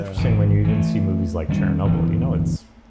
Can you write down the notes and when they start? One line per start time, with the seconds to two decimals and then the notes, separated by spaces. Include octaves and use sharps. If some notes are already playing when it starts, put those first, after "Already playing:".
0.17 G#1 D#3 E3
0.65 E3 A3
1.49 D#3 G3 C#4
1.84 D1 G2 E3 B3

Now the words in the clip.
interesting when you even see movies like Chernobyl. You know, it's